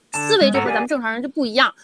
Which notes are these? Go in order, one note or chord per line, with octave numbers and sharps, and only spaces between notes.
D3 A5
G#3
G#2 A4 F#5 A#5
G4 A#4 D5 F5 G#5